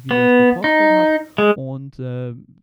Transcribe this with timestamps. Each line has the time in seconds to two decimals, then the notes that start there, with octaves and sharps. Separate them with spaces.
0.11 B3
0.64 D#4
1.38 G#3